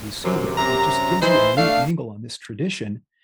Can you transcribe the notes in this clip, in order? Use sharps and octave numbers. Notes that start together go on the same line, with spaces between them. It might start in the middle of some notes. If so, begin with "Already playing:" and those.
F#2 C3
F#2 C3 A#5
E3 D#4 E4 C5
A3 D4 F5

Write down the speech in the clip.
you see there, and it just gives you a new angle on this tradition